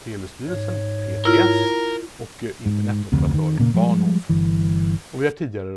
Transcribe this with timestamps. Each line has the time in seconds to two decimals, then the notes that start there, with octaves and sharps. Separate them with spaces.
0.47 G#2 C#5
1.25 E4 F4 A#4
2.66 G#2
3.12 F1 D2 C3
3.34 D#3
3.59 A#2 C#3 A#3
3.74 F3 G3 G#3
4.29 G1 E3